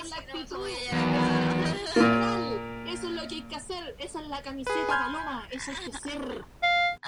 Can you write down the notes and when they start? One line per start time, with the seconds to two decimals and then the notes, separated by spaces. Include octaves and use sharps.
0.92 E2 D#3 F#3 B3
1.96 A#2 A#3
4.67 G#4 B4
4.89 G#5 B5 C6 F6 G6 G#6
6.63 F5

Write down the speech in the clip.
Esa es la voy a llegar la acá. Eso es lo que hay que hacer. Esa es la camiseta, Paloma. Eso hay que ser.